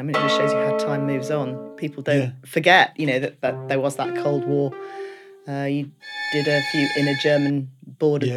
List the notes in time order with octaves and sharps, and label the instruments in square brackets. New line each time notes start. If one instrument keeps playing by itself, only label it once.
[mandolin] A3 C#4 D#5
[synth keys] C3
F4
G4
[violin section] G#5 A6 C#7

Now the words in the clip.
I mean, it just shows you how time moves on. People don't Yeah. forget, you know, that, that there was that Cold War. Uh, you did a few inner German border Yeah.